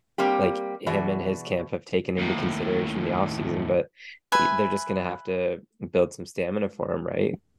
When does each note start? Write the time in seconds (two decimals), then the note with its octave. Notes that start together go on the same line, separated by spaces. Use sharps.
0.18 G3 A#3 C4 G4
0.86 B2 E3 F#4 G#4 D5
2.19 D#2 A2
4.32 B4 E5 G#5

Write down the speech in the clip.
like him and his camp have taken into consideration the offseason but they're just going to have to build some stamina for him right